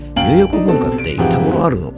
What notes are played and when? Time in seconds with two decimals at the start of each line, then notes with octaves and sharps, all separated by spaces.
0.16 F#2 F5 G5 D7 F#7
0.52 D4 D#4
0.68 B2 C4 A4
0.98 D7
1.18 F2 G#2 E3 F3 G4 F#5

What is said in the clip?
入浴文化っていつ頃あるの？